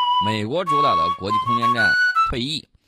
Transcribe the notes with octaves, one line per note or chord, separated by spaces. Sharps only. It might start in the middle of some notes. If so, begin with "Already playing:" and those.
Already playing: B5
C#6
C6
C#6
C#6
F#6
E6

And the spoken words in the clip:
美国主导的国际空间站退役，